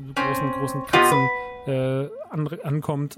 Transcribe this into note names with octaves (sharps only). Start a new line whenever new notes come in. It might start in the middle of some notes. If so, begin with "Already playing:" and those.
C4 C#4
C3 B3 F4 G4 D#5
B4